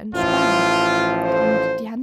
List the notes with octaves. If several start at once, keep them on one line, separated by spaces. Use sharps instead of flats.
A1 A2 F3 F4
C5